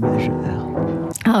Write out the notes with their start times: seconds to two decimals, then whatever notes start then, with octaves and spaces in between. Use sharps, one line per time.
0.02 E1 E2 D#3 F#3 B3
0.75 G#1 G#2 E3